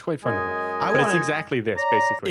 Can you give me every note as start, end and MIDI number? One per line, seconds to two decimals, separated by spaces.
0.25 1.48 42
0.25 1.48 56
0.25 1.48 75
0.25 1.48 80
1.76 2.15 73
1.76 2.15 74
1.76 2.15 82